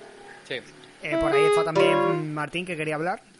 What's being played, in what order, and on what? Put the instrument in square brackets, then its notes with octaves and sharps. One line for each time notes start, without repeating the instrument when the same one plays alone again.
[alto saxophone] E4
G#4
[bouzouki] G3 C#5 [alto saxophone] F4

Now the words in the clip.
Sí. Eh, por ahí está también mm, Martín que quería hablar.